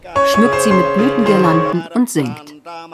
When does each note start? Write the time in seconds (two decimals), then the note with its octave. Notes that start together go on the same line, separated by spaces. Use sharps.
0.15 C#4 C#5 C#6
0.34 C#5 C#6
0.44 C#3
0.53 C5 C6
0.71 C#4 C5 C6
0.99 C#3
1.26 D#3 C5 C6
1.44 C#5 C#6
1.54 D#3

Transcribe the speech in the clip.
schmückt sie mit Blütengirlanden und singt.